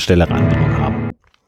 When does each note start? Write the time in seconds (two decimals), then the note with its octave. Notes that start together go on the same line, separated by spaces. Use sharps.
0.25 E2 A2 D3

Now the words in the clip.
schnellere Anbindung haben.